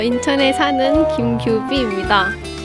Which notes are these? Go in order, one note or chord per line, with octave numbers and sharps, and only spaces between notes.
B4
F#5
D#4
B2
C4
F#4
G6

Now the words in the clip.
인천에 사는 김규비입니다.